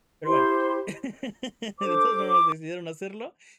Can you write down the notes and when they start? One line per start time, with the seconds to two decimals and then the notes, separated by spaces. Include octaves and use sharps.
0.25 E4 G4 C5 C6
1.78 D4 A4 C5 D6